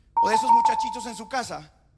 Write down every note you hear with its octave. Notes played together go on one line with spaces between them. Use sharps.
A#5
A5
A#5
A5